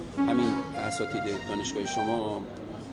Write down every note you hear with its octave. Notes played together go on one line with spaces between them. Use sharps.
C#4
F5
A#5
G5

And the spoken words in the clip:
همین اساتید دانشگاه شما